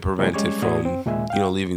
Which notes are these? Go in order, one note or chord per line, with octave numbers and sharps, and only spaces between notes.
C3 E3 G3 G#3 A#3
G3 G#3 C#4 C#6 D6 G#6
A2 A3 F#4 D5 D#6 G#6
C4
D#2 A#2 G#3 E5 G#5
F5 G5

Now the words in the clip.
prevent it from, you know, leaving